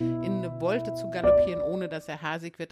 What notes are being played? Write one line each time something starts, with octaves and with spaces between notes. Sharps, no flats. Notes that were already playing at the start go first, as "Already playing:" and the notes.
Already playing: B2 E4
D5